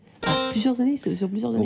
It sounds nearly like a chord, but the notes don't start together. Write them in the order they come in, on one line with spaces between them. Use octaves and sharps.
A#4 C4 C5